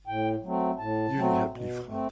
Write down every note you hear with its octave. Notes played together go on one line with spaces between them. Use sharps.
A2 G5
F#3 A3 C4
A2 A5
F#3 A3 C4
B2
A3 C4